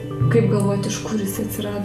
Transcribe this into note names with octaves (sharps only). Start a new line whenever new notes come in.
B2 D#3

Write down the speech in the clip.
Kaip galvoti, iš kur jis atsirado?